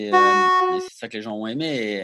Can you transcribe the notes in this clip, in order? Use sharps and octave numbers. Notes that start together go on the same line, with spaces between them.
F#4